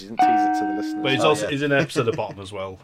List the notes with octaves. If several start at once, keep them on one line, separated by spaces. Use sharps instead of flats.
D#4 F#5